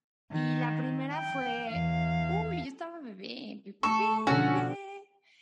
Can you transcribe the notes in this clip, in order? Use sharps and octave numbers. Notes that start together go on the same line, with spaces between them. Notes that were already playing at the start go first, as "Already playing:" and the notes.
D#3
G5
E2 F5
A3 A4 C#6
B2 D3 F3 C#4 F#4 A4